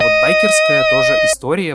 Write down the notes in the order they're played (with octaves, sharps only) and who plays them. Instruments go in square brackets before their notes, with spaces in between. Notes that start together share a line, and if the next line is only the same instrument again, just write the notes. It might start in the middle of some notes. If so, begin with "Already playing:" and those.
[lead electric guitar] D#5